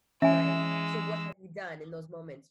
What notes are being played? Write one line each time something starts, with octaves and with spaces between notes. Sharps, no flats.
E3 G#3 C#4 E5 G#5 E6